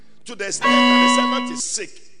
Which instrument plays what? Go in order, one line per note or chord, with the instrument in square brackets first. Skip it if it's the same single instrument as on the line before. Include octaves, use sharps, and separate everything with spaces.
[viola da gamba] B3 [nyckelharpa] C#5 B5